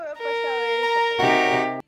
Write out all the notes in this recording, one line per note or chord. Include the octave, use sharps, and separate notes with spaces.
A#4
A#5
C3 D#4 F#4 G4